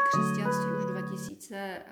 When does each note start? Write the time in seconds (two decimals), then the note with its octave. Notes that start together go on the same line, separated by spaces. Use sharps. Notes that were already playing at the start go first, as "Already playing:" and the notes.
Already playing: C#5
0.13 D3 F#3 A3 D#5
0.45 B4